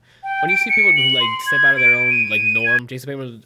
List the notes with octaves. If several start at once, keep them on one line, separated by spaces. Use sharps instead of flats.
G5
D7
C#7
F#7
C6
G#6
D7
D#7
G#6